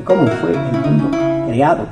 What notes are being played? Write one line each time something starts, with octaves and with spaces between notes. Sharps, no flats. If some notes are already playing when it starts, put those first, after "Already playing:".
Already playing: F#3
A#3 A#4
E4
B2 F#4
C#3 E4
C#4 E4
D#4
C#4
E4
C#3